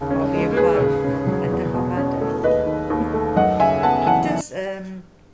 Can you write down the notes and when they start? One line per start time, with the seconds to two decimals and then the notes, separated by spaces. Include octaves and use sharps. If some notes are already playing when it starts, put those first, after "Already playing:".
Already playing: D#2 C#3
0.10 C#4
0.35 G#3
0.57 D#2 G#4 B4
0.81 C#3
1.04 C#4
1.27 F#3
1.51 E2
1.74 B2
1.97 C#4
2.21 A3
2.44 D#2 B4 D#5
2.66 D#3
2.90 D#2
3.13 A3
3.36 F#2 D#5 F#5
3.60 C#3 E5 G#5
3.83 B3 F#5 A5
4.06 E3 F#5 A5